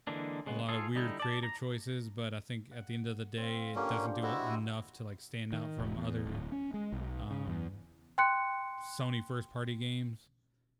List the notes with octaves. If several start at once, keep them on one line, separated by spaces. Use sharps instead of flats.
D3 E3 G#3 A#3 D4
C#3 G#3 B3
F4 G#4 A4
D3 G3 D#4 E4
D5 A5
A#5
F#5
C4 F5
D3 A#3 C#4 F4 G4
G#3 C4 E4 F#4 E5
D#3
E1
E2
D1
C#4
G#3
B1
C#3
E2
G5 C6 F#6 C#7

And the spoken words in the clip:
a lot of weird creative choices, but I think at the end of the day, it doesn't do enough to like stand out from other um, Sony first party games.